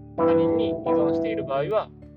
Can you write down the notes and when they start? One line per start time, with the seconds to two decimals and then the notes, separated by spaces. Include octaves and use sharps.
0.18 G2 E3 B3 E4 B4
0.86 G2 E3 B3 E4 B4
1.55 D3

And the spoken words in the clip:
他人に依存している場合は、